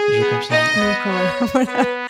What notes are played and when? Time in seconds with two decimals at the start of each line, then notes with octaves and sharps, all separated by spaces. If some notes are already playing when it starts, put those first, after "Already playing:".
Already playing: G#4
0.21 B3
0.51 D#4 D#5
0.80 B3
1.09 C#5
1.67 B3 B4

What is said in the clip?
Je confirme. Donc voilà,